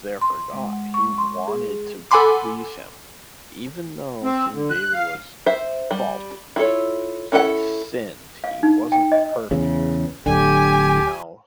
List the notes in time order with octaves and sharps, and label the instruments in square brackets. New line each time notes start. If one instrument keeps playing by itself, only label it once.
[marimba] C6
G#3
F#5
C#6
C6
G#4
[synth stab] A4 F#5 G#5 B5 C6 D6
[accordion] C4
D3
F#6
F5
[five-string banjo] C5 E5
G3
E4 F4 A4 C#5
C#4 E4 A4 C5 F#5
[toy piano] F5
D#4
G5
D#5
[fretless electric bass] E2 C#3
[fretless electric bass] D1 D3 [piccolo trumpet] G4 [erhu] G#5